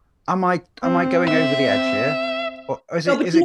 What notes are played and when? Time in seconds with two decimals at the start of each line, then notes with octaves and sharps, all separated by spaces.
0.83 C4
1.28 C4 E5